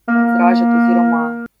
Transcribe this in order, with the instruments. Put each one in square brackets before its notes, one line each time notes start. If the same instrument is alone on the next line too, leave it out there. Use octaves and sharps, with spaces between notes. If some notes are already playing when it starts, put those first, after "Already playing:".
[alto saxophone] A#3